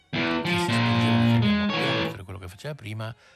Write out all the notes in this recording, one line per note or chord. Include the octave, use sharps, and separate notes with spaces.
E2 E3
F3
A#2 C5
G#3
E3 C#5